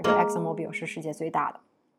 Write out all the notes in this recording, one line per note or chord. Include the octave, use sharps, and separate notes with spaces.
G#3 A#3